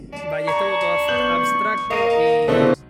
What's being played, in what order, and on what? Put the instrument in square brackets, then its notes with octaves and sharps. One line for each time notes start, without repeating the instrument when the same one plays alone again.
[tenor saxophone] D4
[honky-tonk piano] A#5 [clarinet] C#6 [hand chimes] G#6
[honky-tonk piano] B3 G6 F#7
[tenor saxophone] A#3 [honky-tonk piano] D#5 D#7
[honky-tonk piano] B2 D3 E3 [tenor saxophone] A3 [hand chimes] G#4 C5 C#5